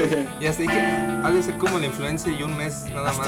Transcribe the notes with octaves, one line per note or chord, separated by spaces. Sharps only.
A3 E4 F4 D5 E5 G5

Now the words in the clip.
Y hasta dije, ah, ha de ser como la influencia y un mes nada Hasta